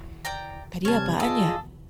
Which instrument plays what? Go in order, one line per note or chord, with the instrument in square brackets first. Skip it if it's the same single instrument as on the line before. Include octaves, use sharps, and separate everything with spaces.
[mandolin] D5 G5 A#5
[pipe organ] C3 G3 G#6 [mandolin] C#4 A5
[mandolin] D4 A4 [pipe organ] F4 G#4 D#5